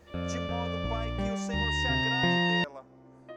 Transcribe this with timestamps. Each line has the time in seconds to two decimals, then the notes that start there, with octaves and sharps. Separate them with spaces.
0.13 F2 D5
0.49 F2
0.84 A#1
1.18 G3
1.53 D2 A#5
1.89 C3
2.23 F3